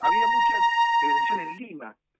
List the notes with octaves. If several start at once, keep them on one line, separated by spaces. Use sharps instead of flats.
A#5